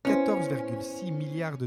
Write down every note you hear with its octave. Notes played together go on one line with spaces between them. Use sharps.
B3 C#4 E4 C5